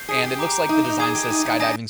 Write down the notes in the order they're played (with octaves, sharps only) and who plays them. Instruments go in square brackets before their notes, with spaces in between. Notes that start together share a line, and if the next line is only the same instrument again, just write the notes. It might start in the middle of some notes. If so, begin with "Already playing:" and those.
Already playing: [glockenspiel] G6 C7 G7
[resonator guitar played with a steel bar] G#4
G4
[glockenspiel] A#5 D6 G6 D7
[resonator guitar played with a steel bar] D#4
D#4
[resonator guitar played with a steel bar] G#4 [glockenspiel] D#6 G#6 D#7 G7
[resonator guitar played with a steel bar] G4
D#4
D#4
[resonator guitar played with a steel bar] D4 [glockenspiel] G#5 D#6 A#6